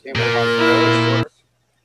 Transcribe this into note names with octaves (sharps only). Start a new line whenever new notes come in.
A#2 A#4
E4